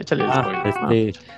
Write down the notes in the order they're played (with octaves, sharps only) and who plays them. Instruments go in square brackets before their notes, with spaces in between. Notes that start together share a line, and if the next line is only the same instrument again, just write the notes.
[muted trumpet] F#4 [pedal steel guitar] G4
[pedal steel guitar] A4
G4
[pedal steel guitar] F#4 [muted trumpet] G4
[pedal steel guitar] E4
F#4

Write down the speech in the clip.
Échale el ah, este,